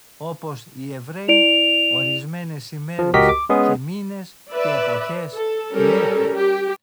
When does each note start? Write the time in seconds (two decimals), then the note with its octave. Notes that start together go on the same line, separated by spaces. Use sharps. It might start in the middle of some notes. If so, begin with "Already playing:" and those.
1.28 E4 D5 D7 F7
2.99 F3
3.14 C#2 F#4 G4 A#4 D#5 B6
3.29 D6
3.49 G#3 B3 C#4 G#4
4.52 B4 D5 E5
5.35 A4
5.73 G3 C#4 A4 A#4
6.35 G4